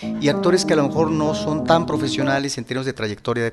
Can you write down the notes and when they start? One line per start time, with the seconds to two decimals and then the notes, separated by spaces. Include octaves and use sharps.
0.02 A1
0.33 G3
0.63 D#3
0.95 F1
1.26 G#3
1.58 B2
1.89 G#2
2.20 D4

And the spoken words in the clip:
y actores que a lo mejor no son tan profesionales en términos de trayectoria de